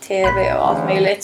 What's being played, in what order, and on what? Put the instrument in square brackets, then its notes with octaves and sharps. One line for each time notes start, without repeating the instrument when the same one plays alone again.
[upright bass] A#1 [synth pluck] B5 F#6 B6
[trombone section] D2 C#3 [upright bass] E3